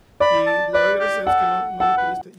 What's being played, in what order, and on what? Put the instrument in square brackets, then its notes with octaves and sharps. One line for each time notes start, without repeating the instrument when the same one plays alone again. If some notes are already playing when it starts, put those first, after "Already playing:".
[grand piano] D5 [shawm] B5
[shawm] A5
[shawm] B4 [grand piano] D5
[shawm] G4
[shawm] A4 [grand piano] F#5
[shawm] A4 [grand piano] F#5
[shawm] B4